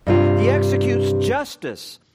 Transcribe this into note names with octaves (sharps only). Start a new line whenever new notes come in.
G2 C3 F4